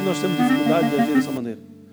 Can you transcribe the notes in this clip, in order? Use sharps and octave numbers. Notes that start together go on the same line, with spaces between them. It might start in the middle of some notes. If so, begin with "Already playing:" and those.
Already playing: D3 D4
B3
C4
A#3
A#3
A#3
C4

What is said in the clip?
nós temos dificuldade de agir dessa maneira?